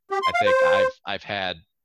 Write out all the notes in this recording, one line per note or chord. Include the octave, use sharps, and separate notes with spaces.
G4
C6
F5
C5